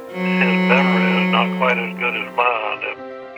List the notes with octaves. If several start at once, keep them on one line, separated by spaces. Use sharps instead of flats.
F#3